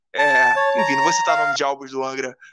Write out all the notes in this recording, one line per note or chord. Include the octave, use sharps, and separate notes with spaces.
A5
C#5
A#5
F5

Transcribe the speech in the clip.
é, enfim, não vou citar nome de álbuns do Angra